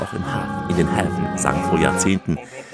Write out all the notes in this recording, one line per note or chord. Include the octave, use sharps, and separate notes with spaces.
C#3
D#2 D#3 C#4
G#1 G#2
C#4
F#2
F2 C#4
F#2
G#4
F#2
F#2 G#4
F#2
D#5
F#2
F2 C#4
F2
G#4
F#2
A#4